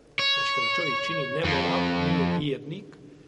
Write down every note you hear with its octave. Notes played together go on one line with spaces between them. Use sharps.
C#5
F2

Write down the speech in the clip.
Znači, kada čovjek čini nemoral, nije vjernik,